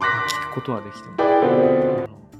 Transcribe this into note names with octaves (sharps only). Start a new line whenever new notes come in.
C6 D6 F#6 A#6 B6
E4 G#4 B4 D5 G5 D6
B2 D3 F3 B3 C4